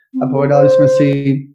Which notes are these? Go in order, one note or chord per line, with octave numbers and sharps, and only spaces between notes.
C4
A4
C5